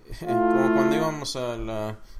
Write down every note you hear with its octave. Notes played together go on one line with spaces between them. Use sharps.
A3 E4 F4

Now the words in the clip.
como cuando íbamos a la